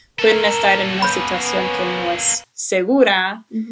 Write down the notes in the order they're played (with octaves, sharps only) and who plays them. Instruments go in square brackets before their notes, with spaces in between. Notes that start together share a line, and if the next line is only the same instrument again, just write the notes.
[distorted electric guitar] A#3 A4 [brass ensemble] A#4
[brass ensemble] B3 C#4 [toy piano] C#5 B5